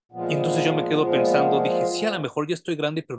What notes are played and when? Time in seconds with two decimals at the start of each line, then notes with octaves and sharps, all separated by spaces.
0.12 A#2 F3 G#3 B3
1.00 A#2 F3 G#3